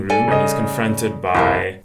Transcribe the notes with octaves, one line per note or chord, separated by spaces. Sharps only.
A4 D5 G#5
C#3 D#5
G1 C2 F2 E4 A#4